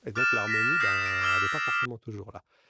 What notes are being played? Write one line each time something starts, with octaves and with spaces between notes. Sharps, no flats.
D6 F6 F#6 A6 D7 E7
A#6 B6
D#6 F#6 G6 A#6 C7 E7
D7
D6 E6 F6 G#6 E7 G7